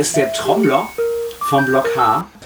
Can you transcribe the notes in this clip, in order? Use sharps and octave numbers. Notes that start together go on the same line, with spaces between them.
E5
G4
C#7
A#4
D6
G6
A#4
E6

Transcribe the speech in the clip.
ist der Trommler vom Block H,